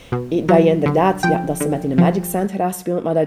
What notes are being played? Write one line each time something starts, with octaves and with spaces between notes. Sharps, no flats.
B2
F#3
D3
F3 G5
D3
F3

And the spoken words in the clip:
Dat je inderdaad, ja, dat ze met in een Magic Sand graag spelen, maar dat